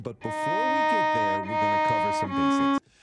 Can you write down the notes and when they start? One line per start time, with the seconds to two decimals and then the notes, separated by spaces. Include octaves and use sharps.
0.26 D#4
1.47 D#4
2.29 C#4